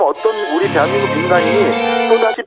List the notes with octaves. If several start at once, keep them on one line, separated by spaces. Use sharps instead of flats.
F4 A4 D#5 G#6
G#2 C#3 C5 C#7
G#2 A3 A#3 G#4
B3 A4 F#5 G5 A5